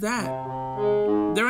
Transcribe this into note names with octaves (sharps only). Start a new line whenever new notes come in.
C3
C3
G#3
G#2